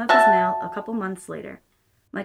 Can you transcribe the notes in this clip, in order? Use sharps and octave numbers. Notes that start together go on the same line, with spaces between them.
F#4 E5 A5